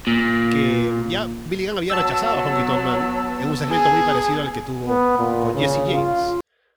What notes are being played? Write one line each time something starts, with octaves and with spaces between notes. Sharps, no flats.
A#2
F#3 B3 A5 E6
G#4
B3
A#2
C#3
F4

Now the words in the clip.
que ya Billy Gunn había rechazado a Honky Tonk Man en un segmento muy parecido al que tuvo con Jesse James.